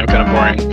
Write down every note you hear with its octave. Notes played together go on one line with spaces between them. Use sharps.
G#2 F5
G3
G#5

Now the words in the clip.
I'm kind of boring.